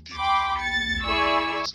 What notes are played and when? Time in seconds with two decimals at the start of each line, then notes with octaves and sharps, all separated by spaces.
0.15 G5 B5 C6 D6
0.59 A6 C#7
1.03 E4 G#4 D5 G#5 C#6 E6